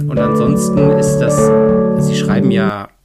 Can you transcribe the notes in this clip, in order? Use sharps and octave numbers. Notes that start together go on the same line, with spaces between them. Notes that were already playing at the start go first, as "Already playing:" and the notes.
Already playing: D3
A3 B4 D5
F#3
D3 A4 C#5
D3
D5
A3 A4 C#5
F#3
D3
G3